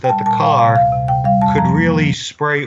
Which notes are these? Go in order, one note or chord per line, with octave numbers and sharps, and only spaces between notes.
G5
G3 A5
A#2 A5
A#2 F5
C3 F5
D2 F5
C3
C3 G5
G3 F5
F2 A5
F3 A#5
A#3
F3